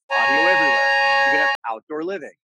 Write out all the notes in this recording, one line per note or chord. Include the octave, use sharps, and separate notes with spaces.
C#5 G#5 A#5